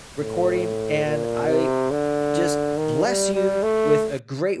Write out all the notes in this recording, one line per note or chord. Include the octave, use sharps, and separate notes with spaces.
A2
A#2
C3
D3
D#3
G3
G3
A3